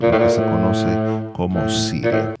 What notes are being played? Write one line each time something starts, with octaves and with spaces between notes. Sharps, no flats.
A#2
A2
A#2
A2
A2
A#2
A2